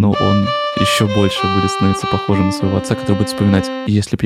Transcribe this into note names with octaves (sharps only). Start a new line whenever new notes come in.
D5
D5
D5
C5
G4
G4
D4
C4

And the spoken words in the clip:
Но он еще больше будет становиться похожим на своего отца, который будет вспоминать, если бы